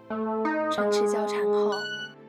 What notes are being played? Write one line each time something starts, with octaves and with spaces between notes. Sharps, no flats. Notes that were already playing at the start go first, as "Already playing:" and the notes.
A3
D#4
G#3
F#6